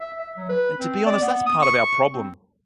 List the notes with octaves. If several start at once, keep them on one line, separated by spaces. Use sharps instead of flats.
E5
E5
F#3
B4
C4
D5
B3
D#6
C#6
C4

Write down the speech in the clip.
And to be honest, that's part of our problem